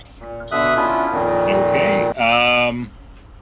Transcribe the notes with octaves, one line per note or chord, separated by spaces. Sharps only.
A#2
B2 D3 E5 D#6 F#6
C#4 D4 E4 F4
F2 A#2 D#3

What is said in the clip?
Okay. Um.